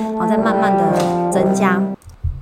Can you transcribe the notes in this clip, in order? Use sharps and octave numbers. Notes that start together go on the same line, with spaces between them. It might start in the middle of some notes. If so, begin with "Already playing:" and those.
Already playing: A3
C2 A#2 G3
F2 D3 F3
C2 C3 D#3 G3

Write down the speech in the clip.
然后，再慢慢的增加。